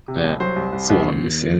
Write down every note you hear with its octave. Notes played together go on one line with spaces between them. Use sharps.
C3
C2
F#3 C5
C2
C2
C2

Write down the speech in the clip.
ね、そうなんですよね。